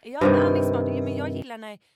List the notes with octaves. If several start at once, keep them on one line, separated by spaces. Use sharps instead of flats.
G2 C3 D#3